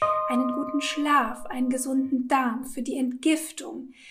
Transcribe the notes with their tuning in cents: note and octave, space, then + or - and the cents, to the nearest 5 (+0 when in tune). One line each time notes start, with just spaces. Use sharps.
D#5 -5 C6 +0 D#6 -25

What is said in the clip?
einen guten Schlaf, einen gesunden Darm, für die Entgiftung,